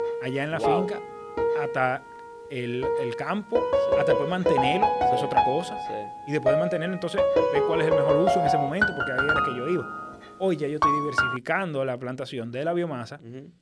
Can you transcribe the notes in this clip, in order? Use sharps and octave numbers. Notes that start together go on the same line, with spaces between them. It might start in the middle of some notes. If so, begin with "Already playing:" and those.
Already playing: A#4
G#4
A#4
A#4
B4
C#5
C#5
B4
B4
G#5
F#5
G#5
F#5
G#5
D#5
C#5
B4
G#4
A#4
C#5
C#5
F5
F#5
F#6
F6
F6
F6
D#6
C#6
F6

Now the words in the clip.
allá en la Wow. finca, hasta el, el campo, Sí. hasta después mantenerlo, porque Sí. es otra cosa. Sí. Y después de mantenerlo, entonces ve cuál es el mejor uso en ese momento, porque ahí era que yo iba. Hoy ya yo estoy diversificando la plantación de la biomasa